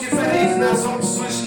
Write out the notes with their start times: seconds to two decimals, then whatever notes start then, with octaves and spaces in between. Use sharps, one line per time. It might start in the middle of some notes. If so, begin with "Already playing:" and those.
0.12 B2 F#3 D4
0.22 D#4
0.32 F4
0.41 A#2 F#3 F#4
0.59 B4
0.70 A#2 F#3 A#4
0.99 A#2 F#3
1.28 A#2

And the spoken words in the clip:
diferentes nas opções que